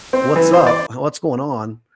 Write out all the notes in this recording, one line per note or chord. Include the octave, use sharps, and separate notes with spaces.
C4
E3
C5
D5